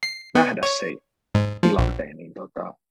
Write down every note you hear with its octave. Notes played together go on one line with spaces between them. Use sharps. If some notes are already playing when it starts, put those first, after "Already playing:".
C7
B3
C#5
G#2
F3
A#1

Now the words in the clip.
nähdä se tilanteen, niin tota,